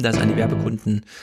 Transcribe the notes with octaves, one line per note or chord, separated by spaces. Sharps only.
G#1 G2 E3